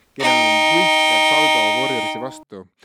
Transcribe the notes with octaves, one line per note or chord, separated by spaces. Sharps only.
D#4 G5